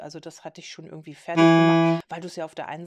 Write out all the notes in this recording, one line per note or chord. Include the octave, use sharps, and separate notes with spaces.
E3